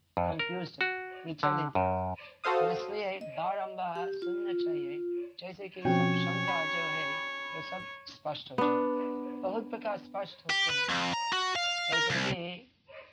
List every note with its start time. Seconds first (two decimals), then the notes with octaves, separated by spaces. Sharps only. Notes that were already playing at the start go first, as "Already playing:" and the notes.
0.17 F2
0.39 A#4
0.81 F#4
1.43 D3
1.75 F#2
2.44 F#4 A4 C5 F5 D#6
3.21 D#5
3.96 G4
4.22 F4
5.85 B2 F3 C4 C#4 F#4 C#5 G5
6.48 B5
8.58 B3 D4
10.50 G4
10.69 B4
10.89 F2
11.13 A#5
11.33 F#4
11.56 F5
11.93 A#4
12.10 C2